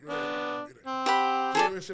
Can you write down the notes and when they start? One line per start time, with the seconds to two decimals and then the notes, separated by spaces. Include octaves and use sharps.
0.09 B3 D4
0.86 C4
1.06 G4 F#5 B5
1.55 G#4 A4 D5